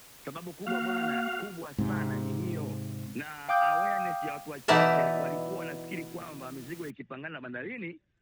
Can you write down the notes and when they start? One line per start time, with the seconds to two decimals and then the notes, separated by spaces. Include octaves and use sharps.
0.67 A#3 F#4 F5
1.78 G#2 C3
3.49 F5 G5 D6 D#6 G6
4.68 B2 E3 D#4 E4 D5 A5